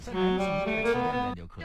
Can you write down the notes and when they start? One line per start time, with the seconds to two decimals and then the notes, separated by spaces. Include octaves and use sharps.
0.10 F#3
0.38 G3
0.66 A3
0.83 A#3
0.93 B3
1.12 B3